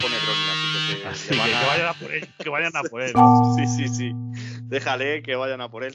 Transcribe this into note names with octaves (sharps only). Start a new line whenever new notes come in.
D#3
D3 G4
A#2 B3 F#5 G5 A5 D6